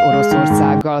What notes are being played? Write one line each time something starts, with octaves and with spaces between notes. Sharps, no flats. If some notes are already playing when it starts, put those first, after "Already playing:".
Already playing: F5
G#3
D#3
G#2